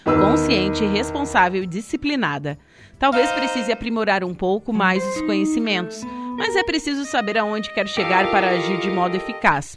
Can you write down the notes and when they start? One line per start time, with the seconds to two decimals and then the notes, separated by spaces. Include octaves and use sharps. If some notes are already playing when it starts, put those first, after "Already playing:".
0.06 E2 D#3 B4 E6
3.13 D#4 C5 F5 A#5
4.75 F#3
4.96 C5
5.16 D#4
5.65 A3
6.02 B3
6.38 A#4
7.04 D#5
7.97 E4 F4 G4 A4 A#4 F5 C#7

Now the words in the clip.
consciente, responsável e disciplinada. Talvez precise aprimorar um pouco mais os conhecimentos, mas é preciso saber aonde quer chegar para agir de modo eficaz,